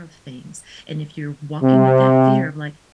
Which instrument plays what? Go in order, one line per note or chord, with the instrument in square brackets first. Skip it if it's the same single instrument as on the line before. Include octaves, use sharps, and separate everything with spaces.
[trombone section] C3